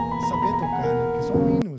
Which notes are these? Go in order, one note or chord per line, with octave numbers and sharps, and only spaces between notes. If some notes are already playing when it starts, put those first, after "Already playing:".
Already playing: E2 B2 A#3 G#5 A#5
B5
A#5
B5
A#5
A#5
G#5
F#5
A#4
D#2 C#3 F#3 A#3